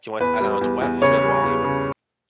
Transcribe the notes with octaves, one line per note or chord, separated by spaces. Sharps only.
E2 B4
G3
E2
E2
C#3 C#5
G3
E2
C#3